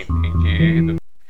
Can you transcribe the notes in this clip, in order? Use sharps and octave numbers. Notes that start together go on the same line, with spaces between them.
E2
E2
E3